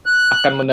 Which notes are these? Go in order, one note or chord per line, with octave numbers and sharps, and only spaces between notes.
F#6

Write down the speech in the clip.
akan